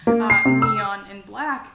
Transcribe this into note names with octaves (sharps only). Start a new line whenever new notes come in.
A#3
C7
C3
E6